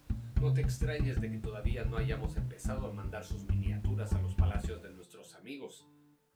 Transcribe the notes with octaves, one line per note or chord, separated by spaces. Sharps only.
A#2
C3
B2
B2
B2
A2
A#2
A2
A#2
B2
C3
C#3
D#3
B2
A2
G#2
F#2
G2
G2
G#2
G#2
F#2
F2
F2
E2